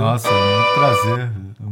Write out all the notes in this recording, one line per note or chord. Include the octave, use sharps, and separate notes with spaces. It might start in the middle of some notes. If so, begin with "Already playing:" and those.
B4 D5